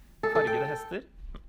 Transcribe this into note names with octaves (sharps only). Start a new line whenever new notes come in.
A4
A4
G5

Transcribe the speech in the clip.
Fargede hester